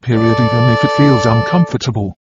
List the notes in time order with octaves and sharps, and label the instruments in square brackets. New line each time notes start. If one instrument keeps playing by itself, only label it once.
[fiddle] A4 D5